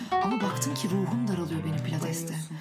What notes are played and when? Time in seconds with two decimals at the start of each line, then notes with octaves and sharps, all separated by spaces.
0.12 F#4
0.21 G4
0.31 A4
0.40 E3 B4
0.50 B2 D3 C5
0.70 C3
0.91 C3
1.11 C3
1.32 F#2
1.52 G2
1.72 B2
1.93 C3